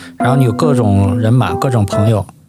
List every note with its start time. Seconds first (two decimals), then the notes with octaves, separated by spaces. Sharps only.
0.20 B3 F5
0.63 B3
1.06 B3
1.49 G4
1.92 A3 E5